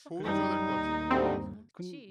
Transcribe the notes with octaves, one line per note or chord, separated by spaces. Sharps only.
F#2 G3 D#4
D#2
D2 G3 C4